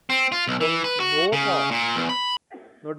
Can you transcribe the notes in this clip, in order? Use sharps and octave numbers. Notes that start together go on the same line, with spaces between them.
C4
F4
B1
E3
B4
F#4
C#3
A#2
E2
B5